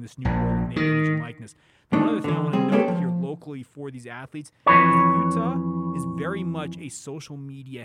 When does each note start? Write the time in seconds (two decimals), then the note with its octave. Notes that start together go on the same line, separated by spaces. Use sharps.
0.25 A#1
0.76 D#3
1.93 A3 D4 D#4
2.24 D3 E3
2.53 G3 C4 G#4
2.72 G#3 A#3 C#4 G4 A4 B4
2.88 F3
4.66 F2 E3 B4 C#5